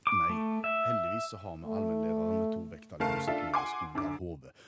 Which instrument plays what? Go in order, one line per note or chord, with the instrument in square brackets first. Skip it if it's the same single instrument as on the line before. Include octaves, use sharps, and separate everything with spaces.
[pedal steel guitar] D6
A3
E5
[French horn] A3
[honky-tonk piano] F#1 A3 A#4 F5 A5
D4 F4 A4 E5 F5
F#5 G#5 C6 D6
F#2 D3 D6